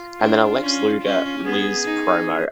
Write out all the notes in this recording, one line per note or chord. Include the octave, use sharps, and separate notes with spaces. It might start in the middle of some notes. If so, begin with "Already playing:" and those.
Already playing: F4
D4
C#4
C#4
G4
B3 G#4
D#4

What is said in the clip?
and then a Lex Luger Liz promo.